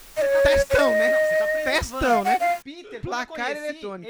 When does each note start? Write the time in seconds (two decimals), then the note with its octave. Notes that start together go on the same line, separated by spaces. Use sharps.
0.17 D#5
0.22 C#5
0.70 C#5
0.80 D#5
2.08 F5
2.25 F#5
2.40 F5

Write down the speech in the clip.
Você tá Testão, né? Não, você tá preservando. Testão, né? O Peter, Placar eu conheci, eletrônico.